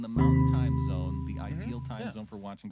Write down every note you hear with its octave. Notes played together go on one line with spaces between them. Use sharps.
D#2 C3 B5